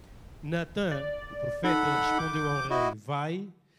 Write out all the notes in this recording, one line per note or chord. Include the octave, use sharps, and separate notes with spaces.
D5
D#4 A4 F#5 B5
D6 G6
E4 F#4 D#5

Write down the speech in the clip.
Natã, o profeta, ele respondeu ao rei: Vai